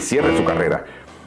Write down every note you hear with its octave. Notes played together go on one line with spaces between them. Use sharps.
E2 E3